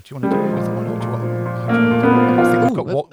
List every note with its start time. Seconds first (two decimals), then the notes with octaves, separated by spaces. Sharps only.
0.23 G3
0.31 F3 G#3
0.53 A#2
0.77 A3
1.00 A#2
1.22 F3
1.46 A#2
1.68 A3 A#3
1.91 A#2
2.03 B3
2.15 F3
2.38 A#2 F4